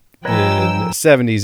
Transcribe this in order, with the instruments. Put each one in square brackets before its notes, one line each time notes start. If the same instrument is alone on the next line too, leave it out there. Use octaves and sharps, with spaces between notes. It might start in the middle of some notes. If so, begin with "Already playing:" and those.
[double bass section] F3 [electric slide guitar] B4 C#5 D#5 [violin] G5 E6 [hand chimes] G#5 A#5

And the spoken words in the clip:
in the 70s